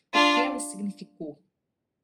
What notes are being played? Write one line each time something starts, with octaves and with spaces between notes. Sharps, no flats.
D4 F4